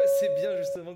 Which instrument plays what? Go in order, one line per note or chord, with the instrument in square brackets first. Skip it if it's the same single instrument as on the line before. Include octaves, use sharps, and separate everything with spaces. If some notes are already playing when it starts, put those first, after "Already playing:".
Already playing: [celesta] C#5